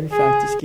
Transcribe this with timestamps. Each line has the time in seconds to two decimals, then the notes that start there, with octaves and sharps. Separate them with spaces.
0.12 G#4